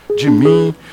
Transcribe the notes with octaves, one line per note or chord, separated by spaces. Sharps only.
G#4
D4
G#4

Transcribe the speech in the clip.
de mim